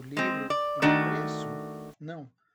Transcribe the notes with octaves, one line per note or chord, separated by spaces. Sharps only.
G#3 C4
D5
D#3 A3 D4 F#4